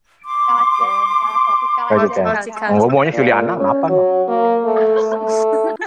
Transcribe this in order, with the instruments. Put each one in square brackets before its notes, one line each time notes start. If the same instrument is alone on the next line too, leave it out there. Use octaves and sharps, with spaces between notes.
[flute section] C6 D6
[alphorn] A#2
C#4
F#3
A#3
A3
A3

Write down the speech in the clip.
Cikal aja. Cikal aja. Cikal. Oh, Cikal. Gue maunya Suliana, kenapa emang? Ya.